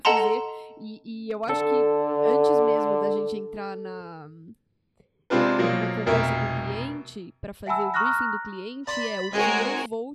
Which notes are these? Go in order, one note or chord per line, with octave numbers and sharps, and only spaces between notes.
A4 D#5 F#5 A5 A#5 C6
D3 A4
C3 G#3 C4 D4 F4 B4
B2 F3 F#3 A#3
F1 B2 A#4 E5
E5 F#5 G#5 A5 B5 E6
A#5 C#6 D#6 F6 F#6 A#6
D5 A5 B5 C6
G#3 C4 F#4 G#4 A#4 C#5 D#5 G#5